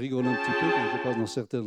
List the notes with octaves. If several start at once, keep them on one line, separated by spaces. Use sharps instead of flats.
C#4 F4 G#4 G5 A5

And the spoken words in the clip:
rigole un petit peu quand je passe dans certains